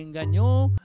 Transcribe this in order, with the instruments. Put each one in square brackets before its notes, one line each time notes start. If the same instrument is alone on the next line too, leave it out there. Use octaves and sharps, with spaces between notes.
[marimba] G2